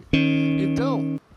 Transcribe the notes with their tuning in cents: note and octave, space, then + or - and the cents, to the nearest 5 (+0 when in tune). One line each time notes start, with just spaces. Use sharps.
D#3 +5 C#4 -20